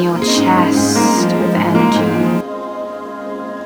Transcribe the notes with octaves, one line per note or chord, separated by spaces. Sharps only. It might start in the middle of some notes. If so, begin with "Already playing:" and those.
A#3
C4
C#4
G#2 D#4
G#2 D#4
C#4
G#2
G3 A#3
F3
G#3
F3
G#2 G#3
A#3
G#2
F3 A#3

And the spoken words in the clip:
your chest with energy.